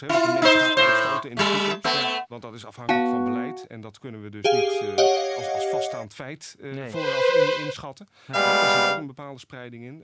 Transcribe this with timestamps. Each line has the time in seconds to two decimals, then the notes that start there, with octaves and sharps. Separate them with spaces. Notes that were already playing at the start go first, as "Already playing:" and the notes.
0.09 E4 F4
0.42 D#4 C5
0.77 A2 C5
1.37 G3 A3
1.84 A3 B3
2.89 B3 F#4 F5 A5
4.44 G4 G#4 F5
4.98 G4 C#5 D#5 F5 F#5
6.91 B4 C5
8.34 G3 G#3 B3 F5